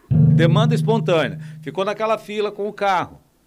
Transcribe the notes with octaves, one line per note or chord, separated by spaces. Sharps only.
C3 D#3 F3 A#3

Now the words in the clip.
demanda espontânea, ficou naquela fila com o carro,